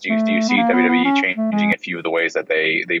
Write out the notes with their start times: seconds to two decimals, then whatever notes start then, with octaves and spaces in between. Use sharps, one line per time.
0.10 A3
0.49 B3
0.57 A#3
0.73 B3
0.89 B3
1.05 C#4
1.36 A3
1.52 G#3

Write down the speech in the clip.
Do you do you see WWE changing a few of the ways that they they